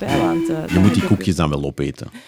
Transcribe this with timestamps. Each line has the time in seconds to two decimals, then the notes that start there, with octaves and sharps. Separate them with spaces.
0.09 E4
0.69 D4
0.83 B3
0.99 G3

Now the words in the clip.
Hè? Nee. Want, eh, Je moet die koekjes dan wel opeten.